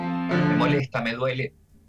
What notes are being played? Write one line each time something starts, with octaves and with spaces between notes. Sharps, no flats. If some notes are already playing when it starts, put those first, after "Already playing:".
Already playing: F3 C4 F4 A4
D3 F3 A3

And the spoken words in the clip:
Me molesta, me duele,